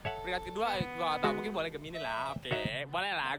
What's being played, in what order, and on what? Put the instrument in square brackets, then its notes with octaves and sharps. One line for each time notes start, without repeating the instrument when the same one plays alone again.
[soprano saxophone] A4 [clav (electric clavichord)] C#5 E5 F#5
[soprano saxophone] B3
[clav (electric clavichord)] G#3 F#4
[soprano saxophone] E5
[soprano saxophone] D#4 [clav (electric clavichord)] F#4 C#5 E5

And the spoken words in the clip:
Peringkat kedua eh, gua gak tau, mungkin boleh Gemini lah. Oke, boleh lah.